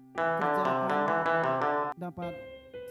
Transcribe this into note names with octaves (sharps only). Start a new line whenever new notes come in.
E3
D3
C3
D3
E3
E3
C3
D3